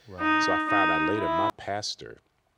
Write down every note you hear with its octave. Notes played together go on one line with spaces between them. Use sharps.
D#4
D#4
E4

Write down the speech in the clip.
Right. So I found out later my pastor